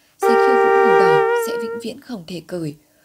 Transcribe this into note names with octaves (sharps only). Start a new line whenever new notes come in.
G4 A#4